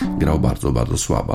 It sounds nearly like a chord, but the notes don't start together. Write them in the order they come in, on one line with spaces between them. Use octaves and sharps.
C4 F#3 D4